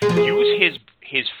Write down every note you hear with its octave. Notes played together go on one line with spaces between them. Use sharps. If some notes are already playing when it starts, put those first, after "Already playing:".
G#3
F3
G#4